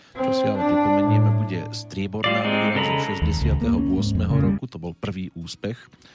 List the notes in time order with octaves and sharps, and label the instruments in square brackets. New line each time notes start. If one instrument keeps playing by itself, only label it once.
[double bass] C4
D4
A2
[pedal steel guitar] G3 F4 D5
G#3 C4 D#4
C#3 A4 A#5 B5
[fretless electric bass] D#2
C#2
A#3
C#4
G#2
F2
C#3
G3